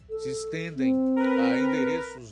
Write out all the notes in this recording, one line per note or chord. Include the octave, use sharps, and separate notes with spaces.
A4
C4
A#4 B4